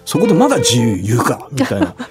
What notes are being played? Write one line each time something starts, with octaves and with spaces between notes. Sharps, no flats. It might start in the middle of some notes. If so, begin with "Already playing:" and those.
B4
A#4
B4
B4
A#4
A4